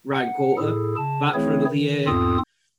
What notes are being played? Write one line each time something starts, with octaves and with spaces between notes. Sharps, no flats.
F#5
A2 E4 G#4 A4
C#3 A5
E3 A3 C4 E4 G#4 C#5
D#3
E2 G#2 C4 F4 A4 D#6